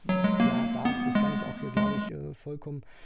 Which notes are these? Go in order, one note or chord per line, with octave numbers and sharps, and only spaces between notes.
F#3
G#3
A#3
B3
G#3
G#3